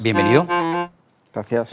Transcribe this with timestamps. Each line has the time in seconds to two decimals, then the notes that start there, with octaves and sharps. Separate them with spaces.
0.15 F3
0.49 F3
0.61 E3
0.73 F3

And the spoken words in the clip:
Bienvenido. Gracias.